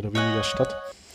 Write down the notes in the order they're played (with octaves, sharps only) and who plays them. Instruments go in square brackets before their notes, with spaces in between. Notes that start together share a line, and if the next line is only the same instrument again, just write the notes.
[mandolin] C#5 D#5 F#5 G#5